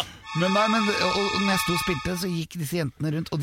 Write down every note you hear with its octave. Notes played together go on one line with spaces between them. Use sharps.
A5 C#6 D#6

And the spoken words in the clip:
Men nei, men og når jeg sto og spilte, så gikk disse jentene rundt, og